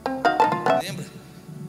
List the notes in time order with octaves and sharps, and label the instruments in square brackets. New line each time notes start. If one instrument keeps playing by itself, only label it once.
[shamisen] C4
D#4 F#4 F5
D#4 B4 A5
F4
B3 C#4 E5